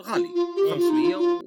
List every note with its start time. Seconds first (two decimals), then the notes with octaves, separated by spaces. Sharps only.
0.13 F4
0.35 F4
0.56 G4
0.77 F4
0.89 D#4
1.02 F4
1.18 F4